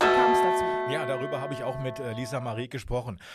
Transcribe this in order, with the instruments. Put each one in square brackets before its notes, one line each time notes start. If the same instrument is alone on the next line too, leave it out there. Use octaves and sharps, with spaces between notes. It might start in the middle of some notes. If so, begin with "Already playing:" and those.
[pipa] B2 A3 A4